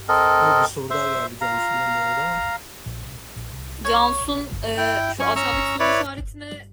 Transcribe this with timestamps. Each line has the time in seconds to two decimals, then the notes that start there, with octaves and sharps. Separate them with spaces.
0.09 C4 A4 A#4 D#5
0.90 C5 E5
1.41 F5 A#5
3.85 C#5
4.77 E4 G5
5.20 C#4 G#5 C#6
5.36 C#4 A#5 C#6 E6
5.79 E4 B4 C#5 D5